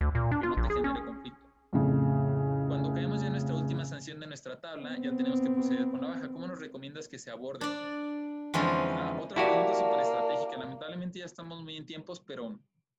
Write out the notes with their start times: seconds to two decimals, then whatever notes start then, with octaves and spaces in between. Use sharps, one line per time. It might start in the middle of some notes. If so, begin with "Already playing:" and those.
0.01 D2
0.15 A#2
0.31 D4
0.43 F4
0.57 A#1
0.70 G#4
0.84 C#4
1.73 F2 A2 C#3
4.81 B3 C4
7.61 D4 D5
8.54 F2 D3 E3 G#3 C4 C#4
9.36 A#3 E4 F#4 G4 D5 A5